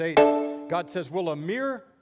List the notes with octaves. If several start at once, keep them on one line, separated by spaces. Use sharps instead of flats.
D4 A4 E5